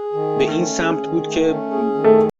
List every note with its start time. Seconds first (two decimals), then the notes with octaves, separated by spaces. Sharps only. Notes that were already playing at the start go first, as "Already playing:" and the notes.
Already playing: G#4
0.13 D#3
0.36 A3
0.58 C#4
0.81 G#4
1.03 D#3
1.26 A3
1.48 C#4
1.71 G#4
1.94 D#3
2.04 A3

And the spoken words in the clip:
به این سمت بود که